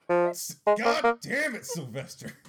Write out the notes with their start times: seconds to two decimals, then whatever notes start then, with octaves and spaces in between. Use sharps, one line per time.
0.09 F3
0.67 G#3
0.85 A#3
1.04 A#3